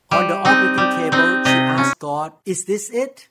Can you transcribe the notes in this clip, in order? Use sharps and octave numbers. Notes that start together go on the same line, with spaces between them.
G3
C4 D#4
G3
C4 D#4
C3 D#5
C#4